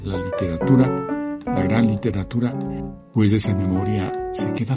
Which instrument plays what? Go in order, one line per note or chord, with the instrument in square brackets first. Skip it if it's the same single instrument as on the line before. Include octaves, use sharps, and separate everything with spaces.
[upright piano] B4
D5
C#5
C#3 F#3 B4
A4
D4
B3
C#3 G3 C#4
C#3 G3
A2 F#3 E4
F#4
F#4
A2 F#3 D4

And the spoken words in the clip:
la literatura, la gran literatura, pues esa memoria se queda